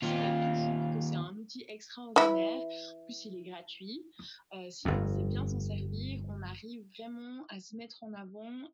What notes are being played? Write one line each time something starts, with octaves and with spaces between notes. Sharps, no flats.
D#2 F4
E3 E4
G1 F2